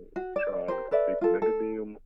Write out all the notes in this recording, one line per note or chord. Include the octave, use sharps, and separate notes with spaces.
F#4
D5
G4 A#4 C5
A4 B4 D5 E5
F4 A4
A4